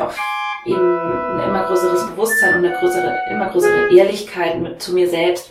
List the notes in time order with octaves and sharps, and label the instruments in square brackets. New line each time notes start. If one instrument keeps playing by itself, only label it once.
[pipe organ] G#5 C6 D6
B4 E5
[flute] A6
F#5
G#4